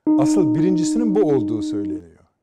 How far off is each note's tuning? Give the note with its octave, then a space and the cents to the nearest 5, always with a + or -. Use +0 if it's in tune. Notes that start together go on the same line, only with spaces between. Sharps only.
D#4 -20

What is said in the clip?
Asıl birincisinin bu olduğu söyleniyor.